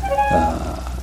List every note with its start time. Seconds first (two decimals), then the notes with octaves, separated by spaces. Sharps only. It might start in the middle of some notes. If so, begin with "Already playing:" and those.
0.03 G5
0.10 C#5
0.16 G#5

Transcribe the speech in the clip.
어,